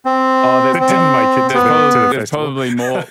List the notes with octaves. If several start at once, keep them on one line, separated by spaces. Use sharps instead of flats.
C4
C4
B3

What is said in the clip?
oh, there's that didn't make it to the, probably, to the there's festival probably more